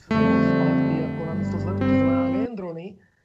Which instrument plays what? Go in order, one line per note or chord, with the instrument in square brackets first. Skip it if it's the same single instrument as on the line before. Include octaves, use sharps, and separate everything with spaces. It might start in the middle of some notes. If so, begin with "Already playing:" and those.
[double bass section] F2 D3 G3 C4 [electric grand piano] A3
[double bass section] G1 G2 G3
[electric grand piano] C4